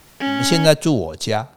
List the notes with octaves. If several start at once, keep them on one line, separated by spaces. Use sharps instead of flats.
C#4